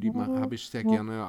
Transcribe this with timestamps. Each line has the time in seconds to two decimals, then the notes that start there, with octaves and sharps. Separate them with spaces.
0.01 A3
0.13 B3
0.25 C4
0.82 A3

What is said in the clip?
Die habe ich sehr gerne.